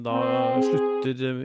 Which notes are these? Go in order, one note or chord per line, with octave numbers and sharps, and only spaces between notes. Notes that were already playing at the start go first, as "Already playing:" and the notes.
C4
G#4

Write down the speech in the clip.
da slutter